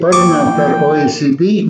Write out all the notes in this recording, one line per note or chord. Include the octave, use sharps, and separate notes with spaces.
E3 F3 A#3 G5 C#6 D6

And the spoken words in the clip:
parunāt ar OECD,